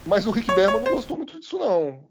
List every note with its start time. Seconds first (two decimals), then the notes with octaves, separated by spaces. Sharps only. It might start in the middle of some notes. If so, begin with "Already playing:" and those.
0.49 C#5
0.68 C#5
0.86 C5